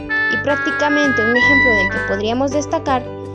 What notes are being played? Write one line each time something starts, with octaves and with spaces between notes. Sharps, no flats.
A4
C#4
G#4
B5
A3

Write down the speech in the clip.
Y prácticamente un ejemplo del que podríamos destacar